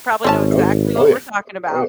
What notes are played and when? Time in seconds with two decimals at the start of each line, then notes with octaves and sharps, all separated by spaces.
0.24 G#1 C4 C#4 A5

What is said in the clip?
probably know oh, exactly oh what yeah. we're talking Oh, about.